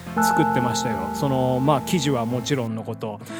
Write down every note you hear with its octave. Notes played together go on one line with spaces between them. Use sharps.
A3 A#4 G#5 A5 E6 F#6